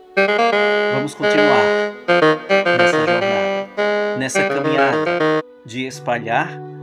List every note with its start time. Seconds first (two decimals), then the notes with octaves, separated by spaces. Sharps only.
0.17 G3
0.28 G#3
0.38 A#3
0.52 G#3
1.23 G#3
1.37 G#3
2.08 F3
2.22 D#3
2.50 G3
2.65 F3
2.79 F3
2.92 D#3
3.07 F3
3.21 G3
3.78 G#3
4.35 G3
4.50 C#3
4.64 D#3
4.78 C#3
4.92 D#3
5.06 F3
5.20 D#3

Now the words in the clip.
Vamos continuar nessa jornada, nessa caminhada de espalhar